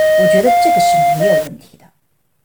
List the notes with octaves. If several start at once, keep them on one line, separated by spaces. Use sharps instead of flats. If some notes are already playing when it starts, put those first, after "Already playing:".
Already playing: D#5
F5
D#5